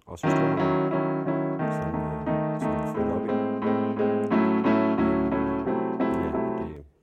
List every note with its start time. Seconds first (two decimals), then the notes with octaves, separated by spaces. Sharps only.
0.23 D#3 F#3 C#4 E4
0.57 D#3 F#3 C#4 E4
0.91 D#3 F#3 C#4 E4
1.25 D#3 F#3 C#4 E4
1.59 D#3 A3 D#4
1.94 D#3 A3 D#4
2.26 D#3 A3 D#4
2.61 D#3 A3 D#4
2.94 A2 G#3 C4
3.28 A2 G#3 C4
3.62 A2 G#3 C4
3.96 A2 G#3 C4
4.31 A2 F#3 A3 C#4 E4
4.64 A2 F#3 A3 C#4 E4
4.97 A2 F#3 A3 C#4 E4
5.31 A2 F#3 A3 C#4 E4
5.65 C3 F#3 A3 C4 E4
5.99 C3 F#3 A3 C4 E4
6.33 C3 F#3 A3 C4 E4